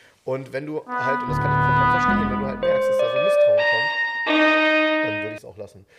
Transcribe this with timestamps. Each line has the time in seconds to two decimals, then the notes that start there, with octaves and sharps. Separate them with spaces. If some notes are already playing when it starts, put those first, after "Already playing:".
0.89 B3
1.28 D1 D3 B3
2.06 F1 G#3
2.63 C5
2.99 D5
3.16 D5
3.58 A#5
4.26 D#4